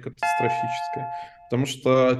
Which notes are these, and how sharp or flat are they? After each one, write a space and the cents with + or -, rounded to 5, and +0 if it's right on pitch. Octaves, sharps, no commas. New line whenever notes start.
F5 +0 A5 -35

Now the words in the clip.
катастрофическое. Потому что,